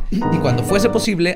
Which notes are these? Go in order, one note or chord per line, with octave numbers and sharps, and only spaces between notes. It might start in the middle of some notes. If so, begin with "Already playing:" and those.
G2 D#3 G#3 B3 A#5
F#5
D5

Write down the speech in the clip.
y cuando fuese posible